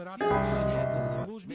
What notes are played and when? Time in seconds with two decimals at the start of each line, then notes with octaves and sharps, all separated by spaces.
0.21 G#4
0.30 C2 G4
0.52 G#3
0.74 C2
0.96 A#2